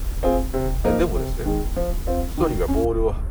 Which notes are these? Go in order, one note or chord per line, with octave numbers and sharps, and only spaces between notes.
C4 F4 G#4
C3
F3 A#3 D#4 A#4
C3
D#3 G#3
F3
C4 F4
D#3
C#4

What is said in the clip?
けです。でもですね 1人がボールを